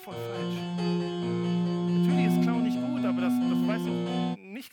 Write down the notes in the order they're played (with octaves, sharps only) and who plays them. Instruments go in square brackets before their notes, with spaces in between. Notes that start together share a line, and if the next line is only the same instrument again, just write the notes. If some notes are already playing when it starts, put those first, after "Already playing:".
Already playing: [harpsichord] F#4
A#2
F3
F3
F3 G#4
F3
A#2
F3
F3
F3
B2 F#4
B2
B2
B2
B2
B2
F3
F3
A#2
F3 B3